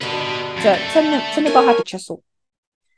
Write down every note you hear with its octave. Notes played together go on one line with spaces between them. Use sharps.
G2 B2 D3 B4 D#5
F2 C4
D3 A3 A4
A4 A#4 C#5 G#5